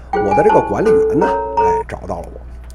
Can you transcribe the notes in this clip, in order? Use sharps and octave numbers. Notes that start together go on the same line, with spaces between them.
F4 G#4 C5 G5
G#5
E4 G4 C5 A5
C#4 F#4 A4 C5
C#4 F#4 A#4 C#5 A#5
F#4 A4 C5 A#5